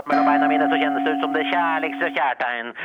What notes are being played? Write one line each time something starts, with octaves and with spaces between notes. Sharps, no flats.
C#4 F5 F#5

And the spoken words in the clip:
opp mellom beina mine, så kjennes det ut som det kjærligste kjærtegn.